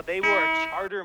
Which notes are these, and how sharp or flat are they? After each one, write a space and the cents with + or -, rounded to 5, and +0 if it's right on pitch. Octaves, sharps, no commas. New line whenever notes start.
E4 -40